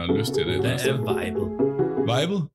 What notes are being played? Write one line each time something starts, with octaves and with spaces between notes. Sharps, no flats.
C#3 F#4 A4
C#3
G#4
F#3
F#4
C#3
A3 G#4
A3
F#4
A3
G#4
A3
C#3 G#4
E3 F#4
C#3 G#4